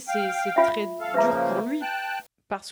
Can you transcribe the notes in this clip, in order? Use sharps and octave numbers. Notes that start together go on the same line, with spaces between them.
F5 G5
F4 E5
A4 F5
C#3 F3 A#3 B4 E5 A#5
G5 A5 F#6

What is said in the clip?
c'est très dur pour lui parce